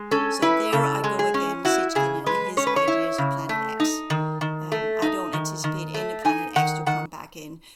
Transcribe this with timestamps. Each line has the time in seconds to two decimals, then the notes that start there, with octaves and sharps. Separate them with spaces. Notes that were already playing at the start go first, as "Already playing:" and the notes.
Already playing: G#3
0.11 C#4 A4
0.42 E4 B4
0.73 C#3 A4
1.04 G#3
1.19 G#4
1.34 C#4
1.65 E4 F#4
1.95 C#3 G#4
2.26 G#3 B4
2.57 C#4 C#5
2.67 B4
2.76 C#5
2.88 E4
3.18 C#3
3.49 A3
3.80 D#4
4.10 D#3
4.41 D#3
4.72 A3
5.02 D#4
5.33 D#3
5.64 D#3
5.94 A3
6.25 D#4 G#5
6.56 D#3 F#5
6.86 D#3 F#5